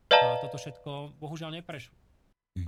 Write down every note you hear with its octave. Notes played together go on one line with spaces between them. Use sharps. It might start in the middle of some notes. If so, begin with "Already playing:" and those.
B4 D5 D#5 F5 A5 A#5